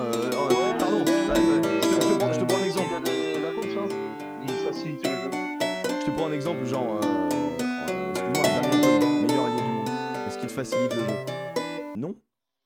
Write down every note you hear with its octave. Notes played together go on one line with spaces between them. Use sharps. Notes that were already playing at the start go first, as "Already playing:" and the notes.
Already playing: A3
E4
B2
F#4
E3 F#4
D4 E4
E3 E4
A2 E4
G3
E4
B2
E4
B2
E2 G4
C3 A4
E2 G4
E3
A2
D3
G2
E3 G4
C4
F#3 E5
D4 F#5
F#3 E5
B4
D4 C5
G3
A2
E3
D4
C3 E5
B3
F#3
F#2
F#5
D3 E5
D5
D4
C5
B2 B4
E2 A4
C3
B3
G3
A2
G3 C5
D5
C3
E5
E3 D5
D4 B4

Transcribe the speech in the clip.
euh, euh, Ouais, pardon. ouais, ouais, euh, je te, je te prends, je te prends un exemple. Il a de la confiance, il facilite le jeu. Je te prends un exemple, genre, euh, euh, excuse-moi, Damien Penaud, meilleur allié du monde. Est-ce qu'il te facilite le jeu? Non.